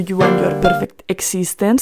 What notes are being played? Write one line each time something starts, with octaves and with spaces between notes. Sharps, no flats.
D3 G3 A#3 D4
F5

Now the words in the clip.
you and your perfect existence.